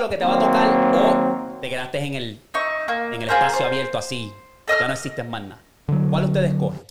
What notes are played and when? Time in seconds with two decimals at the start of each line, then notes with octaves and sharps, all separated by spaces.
0.22 D#3 F#3 A#3 C4
2.54 D#4 E5 C#6
2.88 A#3
3.29 F4 G#4 A#4 C5
3.53 C5
4.68 A4 D#5 E6 F6
5.88 D3 F#3